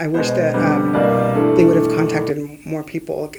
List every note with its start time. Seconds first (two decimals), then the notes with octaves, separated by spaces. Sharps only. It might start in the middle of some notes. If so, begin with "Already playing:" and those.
0.14 B2 G#3 B3 C5
0.54 F2 D3 G3 B3
0.93 C2 B2 G3 A#3 D5
1.33 G2 E3 A3